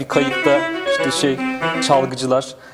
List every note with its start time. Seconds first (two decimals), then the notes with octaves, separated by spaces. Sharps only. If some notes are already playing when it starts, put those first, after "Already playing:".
0.12 C4
0.30 F#4
0.43 E4
0.55 E4
0.73 F#4
0.86 C#5
0.99 E3
1.17 F#3
1.38 C4
1.61 E3
1.74 C4
1.92 F#3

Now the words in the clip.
bir, kayıkta işte şey çalgıcılar,